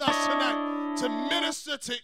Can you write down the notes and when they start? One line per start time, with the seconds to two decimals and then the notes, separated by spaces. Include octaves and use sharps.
0.08 D4 E4 C#5 D#5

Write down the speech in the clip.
us tonight, to minister to